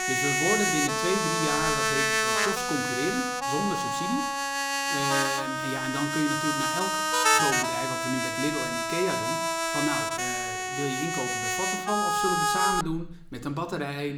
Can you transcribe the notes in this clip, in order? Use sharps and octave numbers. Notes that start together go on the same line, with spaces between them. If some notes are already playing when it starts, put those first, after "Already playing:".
Already playing: F#4
A3
G#3
A3
B3
C#4
D#4
C#4
D#4
D#4
B4
A4
G#4
F#4
E4
E4
F#4
G#4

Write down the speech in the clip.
Dus we worden binnen twee, drie jaar, dat heet eh, kostconcurrerend, zonder subsidie. Eh, en, ja, en dan kun je natuurlijk naar elk groot bedrijf, wat we nu met Lidl en Ikea doen, van nou, eh, wil je inkopen bij Vattenfall of zullen we het samen doen met een batterij, met